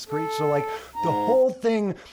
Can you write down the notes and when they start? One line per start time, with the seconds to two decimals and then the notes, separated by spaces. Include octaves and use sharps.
0.09 A4
0.96 G#2 A#5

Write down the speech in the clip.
Screech. So, like, the whole thing